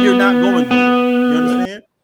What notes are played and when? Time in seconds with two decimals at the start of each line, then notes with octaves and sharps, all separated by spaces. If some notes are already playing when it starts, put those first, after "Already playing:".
Already playing: B3
0.71 B3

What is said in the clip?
you're not going nowhere. You understand?